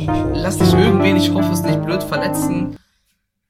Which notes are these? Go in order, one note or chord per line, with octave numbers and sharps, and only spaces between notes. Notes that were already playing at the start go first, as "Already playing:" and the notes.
Already playing: G2 D#3
D#4 F4
G2 D3 F3 E4 F#4
F#4 G#4
F4 G4
D4 E4
D4 E4
D4 E4
G#2 D#3 D4 E4
D4 E4
C4 D4
D#4
C4 D4